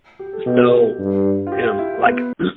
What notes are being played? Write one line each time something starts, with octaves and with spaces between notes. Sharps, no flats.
G4
A4
B2 G4
G2
F4
G4
E4
B3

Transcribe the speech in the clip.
So, um, like